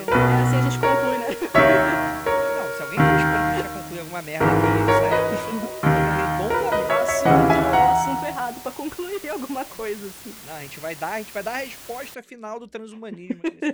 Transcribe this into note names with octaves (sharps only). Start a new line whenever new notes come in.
A#4
B1 B2 B4
A#4 C#5
D#2 D#3 C#5 E5
A#4 C#5
D#2 D#3
G#1 G#2 E3 A#4
A#4
A#4 C#5
B4 D#5
D#2 D#3
A#4
B4
B4 D#5
C#5 E5
C#5 E5
D#2 C#3 E3 D#5 F#5
E5 G#5
F#5 A#5